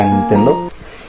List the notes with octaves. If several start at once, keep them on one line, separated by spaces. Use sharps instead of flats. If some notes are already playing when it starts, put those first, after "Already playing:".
Already playing: G#5
A#3
F3 A#5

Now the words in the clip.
a Nintendo.